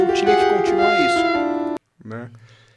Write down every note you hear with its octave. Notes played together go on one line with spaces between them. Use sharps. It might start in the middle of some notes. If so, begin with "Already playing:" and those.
Already playing: F4 F#4
G4
G#4 F#5
G4
F4
F#4 F5
F4
E4
D4